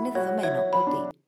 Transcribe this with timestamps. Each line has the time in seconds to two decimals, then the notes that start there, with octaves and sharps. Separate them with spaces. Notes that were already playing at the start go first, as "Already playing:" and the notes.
Already playing: E4 F#4 B5
0.15 F#4 C#5
0.43 E4 C#5
0.73 B5
0.87 D4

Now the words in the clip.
Είναι δεδομένο ότι